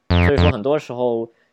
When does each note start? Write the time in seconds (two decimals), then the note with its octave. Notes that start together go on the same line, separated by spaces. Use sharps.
0.10 F2
0.38 F2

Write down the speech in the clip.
所以说很多时候，